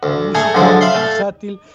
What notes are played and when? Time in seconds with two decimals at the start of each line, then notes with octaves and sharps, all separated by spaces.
0.03 D2
0.35 A3 G#4 A#5 C#6
0.55 D3 F3 F#3 G#3 A4
0.81 E5 F5 B5 C6
0.95 A3 A4